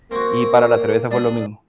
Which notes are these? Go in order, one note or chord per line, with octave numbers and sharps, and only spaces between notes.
A#3 C4 F#4
D4 D5 D#6